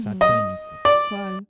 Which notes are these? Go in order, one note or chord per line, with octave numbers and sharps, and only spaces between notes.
D#5
D5